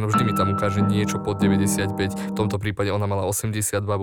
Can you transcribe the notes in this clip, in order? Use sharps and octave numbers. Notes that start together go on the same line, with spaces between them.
G2 D#3 G3 E6
G2 D#3 G3
G2 D#3 G3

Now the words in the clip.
No vždy mi tam ukáže niečo pod 95, v tomto prípade ona mala 82 v